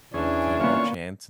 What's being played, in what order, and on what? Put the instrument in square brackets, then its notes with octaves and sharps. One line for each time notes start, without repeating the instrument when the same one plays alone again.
[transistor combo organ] E2 C#4 G#4 [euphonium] E3 [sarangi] D4
[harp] A#3 B3 [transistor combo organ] C#4 F4 C#5